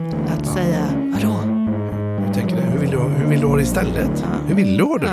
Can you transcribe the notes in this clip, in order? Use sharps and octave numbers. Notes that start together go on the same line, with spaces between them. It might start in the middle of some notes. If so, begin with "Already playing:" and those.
Already playing: E3
D2
D2
F3
C#4
G#2
A3
G#2
G#2
G3
F3
F#1
D3
A#3
A#1
F#3
D2
D2
G3